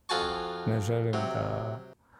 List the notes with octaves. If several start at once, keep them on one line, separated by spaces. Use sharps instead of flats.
F2 F4 F#4 G#5 A5 C#6
C3 F#3